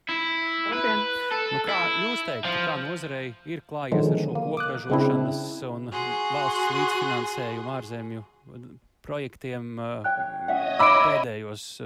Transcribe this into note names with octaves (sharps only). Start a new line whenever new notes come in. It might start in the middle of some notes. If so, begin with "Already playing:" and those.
E4
B4
A4
E4
F3
B2 D3 D#3 F3 F#3 G#3
D#7
A#3
D6 D#6 F#6
C#3 G#3 C4 D4 E4
F#4 G#4 C6
C#5 G5 F#6
C#4 C#5 D#5 E5 F#5 D#6
B5 D6 E6 D7